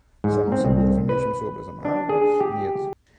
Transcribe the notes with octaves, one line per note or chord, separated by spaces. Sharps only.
G#2
C4
C2
B4
D4
G#4
G4